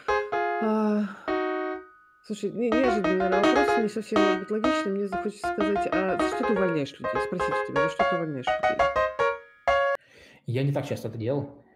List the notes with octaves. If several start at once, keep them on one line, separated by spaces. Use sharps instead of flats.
G#4 C5
F4 G#4
D#4 F#4
D#4
F#4
F4
D#4
F4
F4 G#4
D#4 F#4
F4 G#4
F4 G#4
D#4 F#4
D#4
F4
F4
D#4
F4
D#4
F4
D#4 F#4
F4 G#4
G#4 C5
A#4 C#5
C5 D#5
G#4 C5
G#4 C5
G#4 C5
A#4 C#5
C#5 F5
D#5 F#5
D#5 F#5
C#5 F5
C5 D#5
A#4 C#5
C#5 F5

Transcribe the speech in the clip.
А, слушай, не, неожиданный наверное, вопрос, не совсем, может быть, логичный. Мне хочется сказать, а за что ты увольняешь людей? Спросить у тебя, за что ты увольняешь людей? Я не так часто это делал.